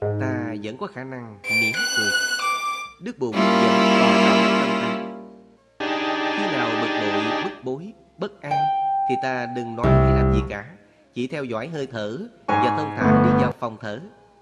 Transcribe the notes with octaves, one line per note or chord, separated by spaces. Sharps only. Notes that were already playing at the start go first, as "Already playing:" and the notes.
G#2
D7
F#6
D6
G3 A#3 C#4 E4 F4
D4 D#4 G4 G#4 A5
G5
C2
G#2 G#5 C#6
G1 A3 B3